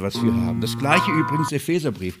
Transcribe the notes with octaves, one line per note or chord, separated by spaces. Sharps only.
A#2
F4 B4 D#6